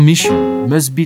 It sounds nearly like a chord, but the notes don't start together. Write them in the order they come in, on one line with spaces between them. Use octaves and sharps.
F#3 G#4 C4